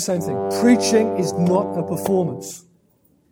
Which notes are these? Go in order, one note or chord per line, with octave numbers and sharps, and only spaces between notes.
G2
G2
G2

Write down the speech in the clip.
same thing. Preaching is not a performance.